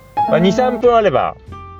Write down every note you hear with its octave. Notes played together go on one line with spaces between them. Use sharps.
G#5
A3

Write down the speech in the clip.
う、まあ、2、3分あれば、